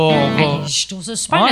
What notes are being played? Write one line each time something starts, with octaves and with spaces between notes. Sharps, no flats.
G1 G2 E3 A3 B3 E4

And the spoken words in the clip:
On va... Hey, je trouve ça super Ouais.